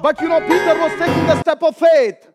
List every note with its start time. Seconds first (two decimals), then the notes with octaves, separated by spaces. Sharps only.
0.18 D3 F#4 G#4 F#5
0.50 C#4 B4 A#5 G6 G#6
1.07 G1 F2 C#3 F3 B3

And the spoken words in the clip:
But you know, Peter was taking the step of faith.